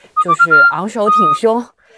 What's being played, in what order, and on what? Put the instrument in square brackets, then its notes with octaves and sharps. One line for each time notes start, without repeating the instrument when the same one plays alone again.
[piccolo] D#6
D6
F6
F6
D#6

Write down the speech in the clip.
就是昂首挺胸，